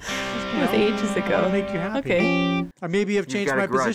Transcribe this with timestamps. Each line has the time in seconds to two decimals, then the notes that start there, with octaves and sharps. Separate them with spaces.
0.08 G3 C4
0.75 G#3
2.20 F3 C#4 G4